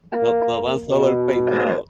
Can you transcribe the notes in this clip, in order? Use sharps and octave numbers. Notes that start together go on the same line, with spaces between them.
A#3
B2